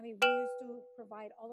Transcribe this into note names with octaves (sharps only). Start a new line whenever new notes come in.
B4 G5 F6 E7 F#7